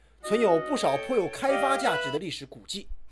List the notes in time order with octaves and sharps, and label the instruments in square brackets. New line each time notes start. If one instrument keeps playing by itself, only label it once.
[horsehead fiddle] C#4 F#4 [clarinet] D#5
[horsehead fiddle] A4 C#5 [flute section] G5
[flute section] G4 G5 [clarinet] D5 [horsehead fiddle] D#5 F5
[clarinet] B4 [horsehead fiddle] E5 [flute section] B5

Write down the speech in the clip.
存有不少颇有开发价值的历史古迹，